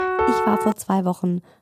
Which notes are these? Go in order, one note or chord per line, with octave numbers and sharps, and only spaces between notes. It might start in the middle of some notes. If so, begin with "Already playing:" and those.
Already playing: F#4
A4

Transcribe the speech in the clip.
Ich war vor zwei Wochen